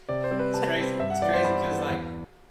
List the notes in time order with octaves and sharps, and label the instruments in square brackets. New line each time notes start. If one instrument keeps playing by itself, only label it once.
[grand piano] C3 D5
C5
G3 C4
B4
C3 A5
G3
C4
G2 E5
F#5
E3 B3 D5
C5
G2 B5
E3 B3
E2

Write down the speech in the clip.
it's crazy. it's crazy because like